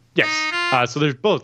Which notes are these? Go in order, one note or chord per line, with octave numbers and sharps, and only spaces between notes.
D#4
F4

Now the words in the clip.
Yes. Uh, so there's both.